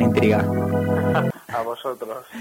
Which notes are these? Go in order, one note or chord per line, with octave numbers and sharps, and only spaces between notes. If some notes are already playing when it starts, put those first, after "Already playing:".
Already playing: G2 E3 G#3 B3
F#4
G4
B4
C3 F3 A3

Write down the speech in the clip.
intriga. A vosotros.